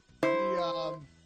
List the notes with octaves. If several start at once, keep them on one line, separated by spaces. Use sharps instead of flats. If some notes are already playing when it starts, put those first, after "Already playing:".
E4 C5